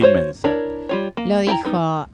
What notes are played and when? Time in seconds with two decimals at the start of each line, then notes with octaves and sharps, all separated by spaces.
0.01 F4 F#4 C5 C#5
0.44 D4 E4 A#4 C#5 D5
0.89 G3 F4 C#5
1.17 A#3
1.47 E4 G5 G#5 A#5
1.65 G3 B3 D#4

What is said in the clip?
inmensa. Lo dijo.